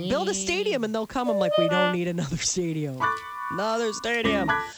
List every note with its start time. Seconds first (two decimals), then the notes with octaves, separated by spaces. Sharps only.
1.26 D5
1.52 D#5
1.71 D4
3.00 B5 C#6 D6 F#6 A6
4.23 C#2 C#4 D6 A#6
4.48 A5 B5 D6 F#6 G#6 B6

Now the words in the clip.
Build a stadium and they'll come. I'm like, we don't need another stadium. Another stadium.